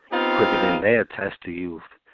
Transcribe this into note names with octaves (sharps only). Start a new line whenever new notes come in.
B3 C4 D#4 F4 G4 F5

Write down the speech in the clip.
quicker than they attach the youth,